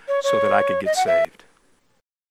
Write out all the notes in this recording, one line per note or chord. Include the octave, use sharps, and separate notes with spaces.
C#5
C#5
D#5
F#5
E5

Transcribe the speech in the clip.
so that I could get saved.